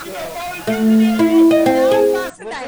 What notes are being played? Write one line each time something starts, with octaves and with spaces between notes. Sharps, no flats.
A3
E4
D#5
C4
G#4